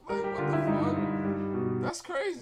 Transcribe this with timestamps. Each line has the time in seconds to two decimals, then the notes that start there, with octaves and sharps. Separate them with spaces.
0.09 G3 A#4
0.24 G4
0.38 D3 F4
0.53 E4
0.67 G2 D#4
0.96 G2
1.25 G3
1.54 B2